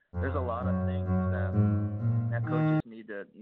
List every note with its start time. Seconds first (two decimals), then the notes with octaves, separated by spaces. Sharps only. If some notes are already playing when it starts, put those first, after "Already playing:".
0.14 F2
0.61 F#2
1.06 F#2
1.53 G#2
1.99 A#2
2.46 D#3